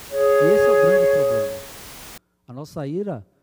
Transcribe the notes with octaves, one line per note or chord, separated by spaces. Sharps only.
G#4 C#5